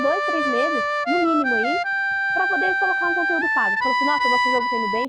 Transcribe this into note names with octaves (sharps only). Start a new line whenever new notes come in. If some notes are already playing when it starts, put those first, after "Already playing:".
Already playing: D5
F5
E5
G5
F5
G5
A5
A5
B5
B5
B5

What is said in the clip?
dois, três meses, no mínimo aí, para poder colocar um conteúdo pago. Falou assim, nossa, nosso jogo tá indo bem